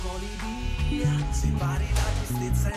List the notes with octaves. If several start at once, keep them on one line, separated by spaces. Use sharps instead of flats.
D1
D2
D4
D3
B1
D2
C#3
C#2
A#1
F#1
B2
B1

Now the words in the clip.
voli via Separi la tristezza e